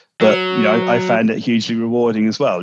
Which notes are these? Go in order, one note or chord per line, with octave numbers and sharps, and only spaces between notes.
F#3